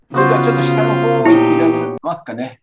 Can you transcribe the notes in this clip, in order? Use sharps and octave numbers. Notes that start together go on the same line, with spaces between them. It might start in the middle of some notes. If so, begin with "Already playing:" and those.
C#3 B3 F4 F#4 C5
A#2 D#4 E4 G4 C#5 G#5